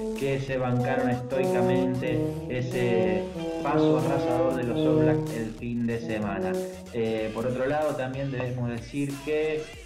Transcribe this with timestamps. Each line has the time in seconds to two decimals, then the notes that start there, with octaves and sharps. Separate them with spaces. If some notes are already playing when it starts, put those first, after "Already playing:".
Already playing: A3
0.68 B3
1.35 F#3
2.02 D#3
2.34 E3
2.68 F#3
3.35 E3
3.69 D#3
4.02 E3
4.68 D#3
6.01 E3
6.34 F#3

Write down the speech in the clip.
que se bancaron estoicamente ese paso arrasador de los All el fin de semana. Eh, por otro lado, también debemos decir que